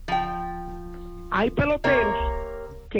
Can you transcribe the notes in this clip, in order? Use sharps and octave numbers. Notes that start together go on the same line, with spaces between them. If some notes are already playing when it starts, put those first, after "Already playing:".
F3 G5
C3 A#3 A#4 C#5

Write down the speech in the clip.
Hay peloteros que